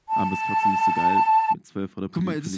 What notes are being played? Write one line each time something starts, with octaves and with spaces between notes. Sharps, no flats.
A5